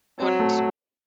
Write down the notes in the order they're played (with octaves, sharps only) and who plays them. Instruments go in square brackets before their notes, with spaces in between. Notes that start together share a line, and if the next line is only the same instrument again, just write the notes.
[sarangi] F#3 [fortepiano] C4
[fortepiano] A3